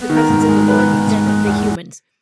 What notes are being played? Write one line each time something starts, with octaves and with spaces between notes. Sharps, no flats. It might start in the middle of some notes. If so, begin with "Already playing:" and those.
Already playing: B3
D#3
A#4
G#2
A#4
G#3
B3 B4
D#3
G#2
G#3
E2